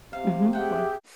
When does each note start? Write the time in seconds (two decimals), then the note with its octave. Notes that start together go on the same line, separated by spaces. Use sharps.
0.13 C3 F5
0.53 G4 G#4 E5 F#5 G5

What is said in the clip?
Mhm. Cool.